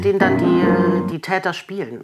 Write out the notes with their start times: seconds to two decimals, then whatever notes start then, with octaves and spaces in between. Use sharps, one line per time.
0.21 B1 F#2 B6
0.42 F3 G#3 C4
0.62 G2 F3 F#3 A#3 F4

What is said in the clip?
den dann die, die Täter spielen.